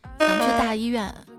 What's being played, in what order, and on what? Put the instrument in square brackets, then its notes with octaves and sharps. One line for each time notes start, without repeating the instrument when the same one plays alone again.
[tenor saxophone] D#4
A#3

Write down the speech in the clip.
想去大医院